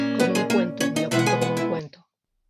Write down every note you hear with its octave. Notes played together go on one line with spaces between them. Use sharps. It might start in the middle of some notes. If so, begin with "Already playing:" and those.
Already playing: A#2 A#3 C#4
B3 B4
G#3 G#4
A#3 A#4
C#4 C#5
D#4 D#5
B2 G#3 B3 E4 E5
F#5
G#4 G#5
F#4 F#5
E4 E5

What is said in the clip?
Como un cuento, me lo contó como un cuento.